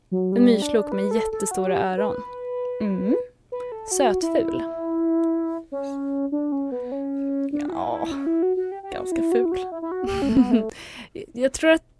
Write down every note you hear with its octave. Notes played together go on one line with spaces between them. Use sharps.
F#3
G3
D4
B4
A4
A4
F#4
G4
B4
B4
A4
F#4
E4
C#4
D4
C#4
B3
C#4
D4
F#4
E4
E4
C#4
E4
F#4
F#4
G4
G4
F#4
E4
F#4
E4
F#4
E4
E4
F#4
G4
C#4
A3
B3
A3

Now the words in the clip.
En myrslok med jättestora öron. Mm. Sötful. Ja, ganska ful. jag tror att